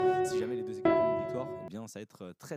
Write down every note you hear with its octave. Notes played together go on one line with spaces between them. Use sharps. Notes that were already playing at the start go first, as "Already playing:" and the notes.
Already playing: F#4
E4